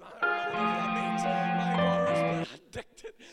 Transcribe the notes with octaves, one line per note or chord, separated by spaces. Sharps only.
F4 G#4 F6
F3 A3 F5 G#5 D#6
G5
C#5 F#5
F2 D5 C6
F#2 E3 F5